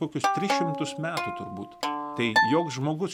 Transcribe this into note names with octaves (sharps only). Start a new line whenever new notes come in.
G4
C#4
F4
D3
A5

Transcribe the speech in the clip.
kokius 300 metų turbūt. Tai joks žmogus